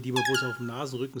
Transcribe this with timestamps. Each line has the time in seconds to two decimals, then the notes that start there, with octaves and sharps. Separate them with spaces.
0.16 G#5
0.25 G#6
0.34 F6